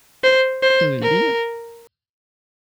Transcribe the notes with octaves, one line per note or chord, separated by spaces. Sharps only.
C5
C5
A#4